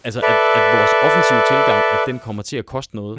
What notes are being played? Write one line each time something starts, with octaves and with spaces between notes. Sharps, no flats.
A4 B4 D5 E5